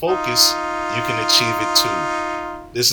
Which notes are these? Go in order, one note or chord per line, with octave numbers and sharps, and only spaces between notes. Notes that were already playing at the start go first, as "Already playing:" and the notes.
D#4 F4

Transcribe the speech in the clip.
focus, you can achieve it too. This